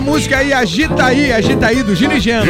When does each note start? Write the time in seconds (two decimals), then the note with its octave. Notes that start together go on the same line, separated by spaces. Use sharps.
0.07 A4
0.90 A1 F3 D4 C5 G#5
1.44 E2 A2 C#3 G#3 C4
1.76 C#5
2.02 G#2 D#4 F#4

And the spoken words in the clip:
música aí, agita aí, agita aí, do Gino e Geno.